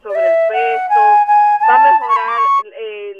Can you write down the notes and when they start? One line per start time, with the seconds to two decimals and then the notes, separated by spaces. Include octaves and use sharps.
0.09 D5
0.15 E5
0.53 F#5
0.89 G#5
1.27 G#5
1.59 G#5
1.63 A5
2.01 B5
2.08 C#6
2.16 B5
2.28 D6
2.37 C#6